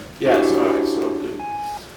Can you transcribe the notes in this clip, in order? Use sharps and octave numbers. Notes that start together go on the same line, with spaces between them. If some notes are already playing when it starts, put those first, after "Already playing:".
C#4 D4 E4 F#4 G4 C5
G#5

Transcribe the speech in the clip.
Yes. All right. So good.